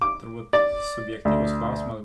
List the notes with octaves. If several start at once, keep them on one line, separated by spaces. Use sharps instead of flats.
D6
D5
D2